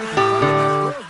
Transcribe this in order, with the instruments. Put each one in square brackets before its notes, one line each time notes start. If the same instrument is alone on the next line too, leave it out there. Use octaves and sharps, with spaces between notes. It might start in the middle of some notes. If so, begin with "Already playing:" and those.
Already playing: [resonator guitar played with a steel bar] A3
A2 G4
D3